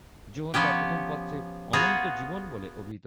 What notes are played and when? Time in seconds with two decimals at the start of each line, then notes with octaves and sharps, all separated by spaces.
0.54 F3 B3 C#4 G4
1.73 B3 F4 F#4 G#4 A#5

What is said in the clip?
যোহন তার প্রথম পত্রে অনন্ত জীবন বলে অভিহিত